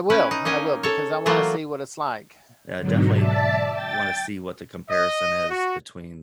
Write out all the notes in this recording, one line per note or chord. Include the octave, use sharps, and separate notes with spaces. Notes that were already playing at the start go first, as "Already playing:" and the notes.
C#4 E4 B4
D#4
A#3 C#4 D#5 G#5
A4 C#5
E3 F#3 A3 A#3 F4
G#2 B2 D3 F#3
D5 E5 A5
G5 A6
D#5
F#4